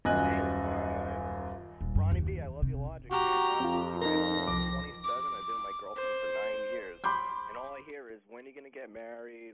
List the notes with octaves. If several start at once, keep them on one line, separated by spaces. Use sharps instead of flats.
D#1 F#2 D#5 G#5 F#6
D#1
F#2
D#2
C3
F#4 G4 A#5
F2 C4 F4
D#4 A#4 A#6
C2 F3 D6
D6
C5
B5 C6 D6 G6